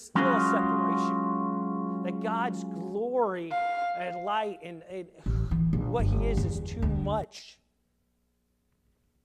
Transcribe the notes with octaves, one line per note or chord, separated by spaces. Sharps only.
F#3 G#3 C#4 F4 F#4 G#4
F5
A1
E3
A#1
G1
E2
D2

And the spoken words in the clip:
still a separation. That God's glory and light and, and what He is is too much.